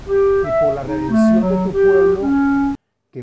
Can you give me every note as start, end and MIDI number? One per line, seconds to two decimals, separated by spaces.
0.08 0.40 67
0.43 0.70 76
0.83 1.09 63
1.09 1.40 57
1.41 1.65 54
1.74 2.13 67
2.21 2.72 61